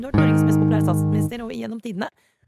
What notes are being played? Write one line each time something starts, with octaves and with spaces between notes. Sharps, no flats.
G#2 D#3